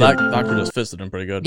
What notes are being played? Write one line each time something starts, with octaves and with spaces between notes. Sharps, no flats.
C4 F6
A2 F6
A2
F3 F6